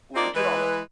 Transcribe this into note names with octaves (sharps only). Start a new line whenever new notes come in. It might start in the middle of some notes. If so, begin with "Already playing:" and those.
A#3 C4 D4 D#4 F4 D5
E3 G#3 B4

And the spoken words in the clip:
我们知道了，